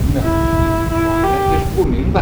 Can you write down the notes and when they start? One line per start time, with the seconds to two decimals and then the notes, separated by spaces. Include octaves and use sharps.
0.21 E4
0.89 E4
1.23 G4